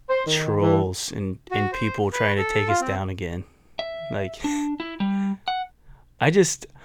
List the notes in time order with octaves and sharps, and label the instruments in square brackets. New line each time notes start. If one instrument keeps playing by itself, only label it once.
[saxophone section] C5
D#3
E3
[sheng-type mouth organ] F#4
C5
B4
A4
F4
C4
[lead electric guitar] E5
D4
E4
G3
F#5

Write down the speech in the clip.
trolls and and people trying to take us down again. Like I just